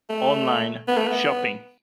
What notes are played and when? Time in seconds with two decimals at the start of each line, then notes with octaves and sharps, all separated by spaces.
0.10 A3
0.88 B3
0.97 A3
1.07 B3